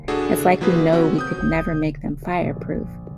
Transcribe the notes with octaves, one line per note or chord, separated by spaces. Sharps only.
A2 D4 F#4 G#4 A4
F3 F#3 A#3 G#4 B4
C4 C#4 F#4
D#6 G6